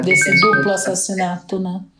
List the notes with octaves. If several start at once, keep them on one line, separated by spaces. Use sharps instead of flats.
C#7
G6
C#7
D#6
G6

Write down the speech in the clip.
Desse duplo assassinato, né?